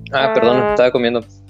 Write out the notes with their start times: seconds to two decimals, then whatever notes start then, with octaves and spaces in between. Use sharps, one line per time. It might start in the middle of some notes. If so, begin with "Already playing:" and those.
0.21 A3
0.49 G#3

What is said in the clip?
Ah, perdón, estaba comiendo.